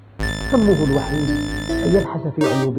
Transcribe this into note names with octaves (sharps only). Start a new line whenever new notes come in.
G#1 A6
G5
D4
E4 C5 E5
D#4 G4 C#5